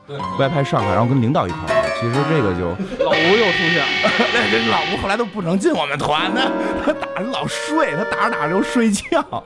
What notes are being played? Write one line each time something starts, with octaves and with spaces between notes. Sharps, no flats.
F#2 B5 C6
F4
F4 G4 A#4 C5 C#5
D#3
A#2 A3 F#4 E5
C#5 D5
D#3 B3 C#4
F#4 G4
F#3 G3 A#3 C#4 D#4 E4
C#5
A#4 D5